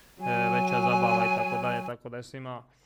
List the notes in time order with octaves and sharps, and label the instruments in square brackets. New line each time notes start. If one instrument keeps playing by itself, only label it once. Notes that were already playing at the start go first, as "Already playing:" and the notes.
[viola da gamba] F#3 [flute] G#5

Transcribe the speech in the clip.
e, veća zabava i tako dalje, tako da je svima,